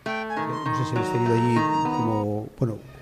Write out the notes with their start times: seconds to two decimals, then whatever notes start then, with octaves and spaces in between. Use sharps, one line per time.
0.06 A3 G5
0.29 G#5
0.37 D#3
0.51 C6
0.66 D#3
0.73 C6
0.96 F#3 A#5
1.26 A3
1.56 D#3
1.85 B3